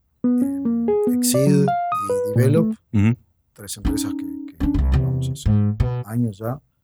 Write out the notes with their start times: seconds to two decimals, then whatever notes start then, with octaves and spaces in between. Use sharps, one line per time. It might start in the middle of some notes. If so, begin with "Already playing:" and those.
0.24 B3
0.42 C#4
0.65 A#3
0.88 G#4
1.07 B3
1.34 D5
1.47 F#3
1.68 F5
1.92 D#6
2.10 B4
2.36 A#2
2.56 A3
3.85 C#4 D#4
4.60 C#4 D4
4.74 D#1 C2
4.92 E2 C3
5.46 G#2
5.80 B2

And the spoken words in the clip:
em, Exceed y Develop, tres empresas que, que incubamos hace años ya,